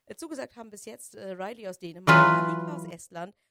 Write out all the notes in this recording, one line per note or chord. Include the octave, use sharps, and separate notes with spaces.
E3 F#3 F4 B4